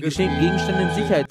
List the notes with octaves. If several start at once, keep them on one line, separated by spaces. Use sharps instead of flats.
E2 A3 B3 G5 G#5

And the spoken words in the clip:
Gegenstände in Sicherheit